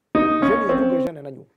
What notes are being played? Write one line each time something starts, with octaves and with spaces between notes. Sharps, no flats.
D#4
C#4
C4